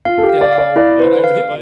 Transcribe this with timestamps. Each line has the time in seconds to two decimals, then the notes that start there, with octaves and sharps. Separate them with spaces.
0.05 F4 F5
0.18 A4
0.23 G4
0.29 F5
0.41 D5
0.53 F5
0.58 D5
0.76 E4 D5
0.99 B4 C5
1.24 F5